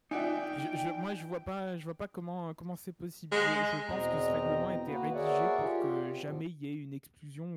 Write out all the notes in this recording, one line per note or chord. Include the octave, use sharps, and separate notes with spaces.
D#4 F4 D5 E5 G5 G#5
G#3
E2 B2 C4 D#5 G5 A#5
A#3 F#4 B4
G#4 A#4 C#5 D5 E5 F#5
F4 G4
C4
A2 C3 F3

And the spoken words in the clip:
Moi, je vois pas, vois pas comment, c'est possible. Je, pense que ce règlement était rédigé pour que jamais il y ait une explosion